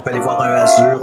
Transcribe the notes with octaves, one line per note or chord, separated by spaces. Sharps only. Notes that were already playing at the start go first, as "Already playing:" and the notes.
F#3 A#3 D4 D5
D#5
E5
A3 C#4 F4 F5
D5